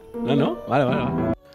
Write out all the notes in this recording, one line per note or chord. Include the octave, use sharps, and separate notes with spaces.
A#3
D5
G3
E2
A2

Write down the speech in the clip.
No, no. Vale, vale, vale.